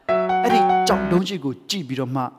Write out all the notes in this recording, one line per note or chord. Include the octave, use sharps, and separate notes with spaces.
F#3 E5
F#5
F#3 G5
F#5
C2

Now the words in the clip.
အဲ့ဒီကြောက်တုံးကြီးကိုကြည့်ပြီးတော့မှ